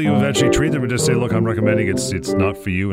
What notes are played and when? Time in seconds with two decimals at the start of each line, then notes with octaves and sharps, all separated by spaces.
0.05 G#2
0.35 F3 A#3 D4 G4
0.67 C3
0.99 D#3 G3 A#3
1.30 F2
1.62 C3 F3 C4
1.93 C3
2.25 G3 D4 G4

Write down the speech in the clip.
you eventually treat them and just say, "Look, I'm recommending it's it's not for you,